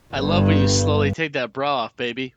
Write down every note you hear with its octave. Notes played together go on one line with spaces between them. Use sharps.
G1 G2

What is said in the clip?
I love when you slowly take that bra off, baby.